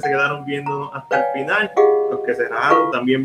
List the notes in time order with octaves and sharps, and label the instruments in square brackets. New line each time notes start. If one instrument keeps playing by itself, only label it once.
[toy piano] F#5
A#5
B4 C#5 D5 F5 G5 G#5
F4 G4 G#4 D#5 F5 F#5
E4 F4 A4 B4 F5 C#6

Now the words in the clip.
se quedaron viendo hasta el final, los que se rajaron también